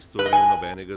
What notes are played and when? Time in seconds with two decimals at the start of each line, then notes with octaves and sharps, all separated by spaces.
0.19 B4
0.26 D#5
0.33 G#5